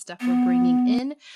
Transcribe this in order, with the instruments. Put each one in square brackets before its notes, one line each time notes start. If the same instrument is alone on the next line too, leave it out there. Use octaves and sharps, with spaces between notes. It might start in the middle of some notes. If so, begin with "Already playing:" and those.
[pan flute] B3